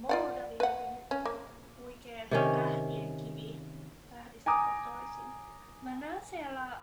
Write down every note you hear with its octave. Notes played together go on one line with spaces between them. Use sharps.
F4 D5 F#5
B4 F#5
C#4
A#3
C3 D#3 C#4
G#5 A#5 D6 D#6